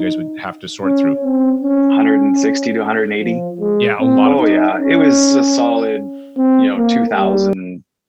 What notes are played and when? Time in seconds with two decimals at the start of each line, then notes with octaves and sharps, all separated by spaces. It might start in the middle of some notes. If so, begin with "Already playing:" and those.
Already playing: D#4
0.84 C#4
1.24 C4
1.63 C#4
3.21 F3
3.60 G#3
4.00 C4
4.39 D#4
4.80 C#4
6.37 C4
6.76 A#3
7.16 G3